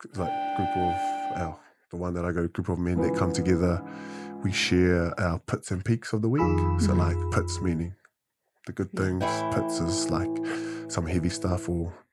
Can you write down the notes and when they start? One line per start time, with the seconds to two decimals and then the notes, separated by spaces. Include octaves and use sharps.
0.16 D4 G5
2.96 G#2 C#3 E3 F3
6.38 F2 D#3 F4 G#4 B5 E6
9.21 A2 E3 E4 G5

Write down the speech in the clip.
like group of our the one that I go, group of men that come together. We share our pits and peaks of the week. So Mhm. like pits meaning the good Yeah. things. Pits is like some heavy stuff or